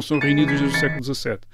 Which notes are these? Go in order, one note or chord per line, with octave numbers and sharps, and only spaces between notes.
D#7
G#3 A6 C#7
E3
G#6 B6
C#3
D#3 A6 C#7